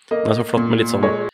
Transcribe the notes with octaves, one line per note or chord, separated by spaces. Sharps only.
A#3 D#5
A#2
G#3 C#5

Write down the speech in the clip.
Den er så flott med litt sånn